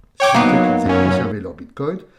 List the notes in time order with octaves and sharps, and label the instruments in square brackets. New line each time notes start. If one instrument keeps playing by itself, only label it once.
[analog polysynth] C#5 G5 D6
[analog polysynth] F#3 [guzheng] A#3 B3 D#4
[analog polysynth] F#2 C#4